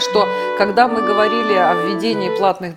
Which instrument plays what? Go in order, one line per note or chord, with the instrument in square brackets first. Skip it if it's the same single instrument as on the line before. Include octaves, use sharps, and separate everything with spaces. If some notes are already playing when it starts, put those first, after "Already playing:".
Already playing: [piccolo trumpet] B4
[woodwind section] F#3
D3
F#4
D4
B3
[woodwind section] D3 [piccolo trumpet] D5
[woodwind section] F#4
D4
B3
D3
A4
E4
A3
[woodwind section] D3 [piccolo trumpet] B4
[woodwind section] A4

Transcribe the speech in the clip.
что когда мы говорили о введении платных